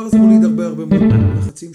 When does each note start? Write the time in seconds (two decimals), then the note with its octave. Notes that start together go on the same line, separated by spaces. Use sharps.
0.13 A3
0.91 G3
1.01 A3
1.10 A2
1.20 G2